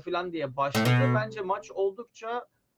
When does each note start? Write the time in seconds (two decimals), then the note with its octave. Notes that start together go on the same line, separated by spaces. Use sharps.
0.75 A2
0.85 B2